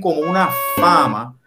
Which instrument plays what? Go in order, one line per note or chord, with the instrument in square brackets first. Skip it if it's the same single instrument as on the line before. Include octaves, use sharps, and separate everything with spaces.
[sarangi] C#5
[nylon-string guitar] D4 [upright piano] C5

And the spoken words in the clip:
como una fama.